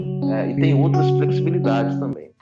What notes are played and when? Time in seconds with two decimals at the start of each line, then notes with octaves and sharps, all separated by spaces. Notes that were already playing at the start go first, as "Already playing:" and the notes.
Already playing: C#3 F#3 F#4
0.22 C#4
0.57 C#3
0.94 F#4
1.29 F#3
1.64 C#4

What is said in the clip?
É, e tem outras flexibilidades também.